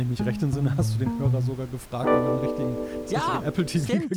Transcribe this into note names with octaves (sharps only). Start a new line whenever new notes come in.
G#3
C#3
A2
A#3
B2
B3 D#4 G4 A4 B4 D5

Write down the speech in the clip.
ich mich recht entsinne, hast du den Hörer sogar gefragt, ob er den richtigen, richtige Apple TV stimmt,